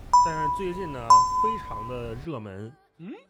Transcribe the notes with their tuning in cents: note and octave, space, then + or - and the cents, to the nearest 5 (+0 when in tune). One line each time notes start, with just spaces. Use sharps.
B5 -5
B5 +40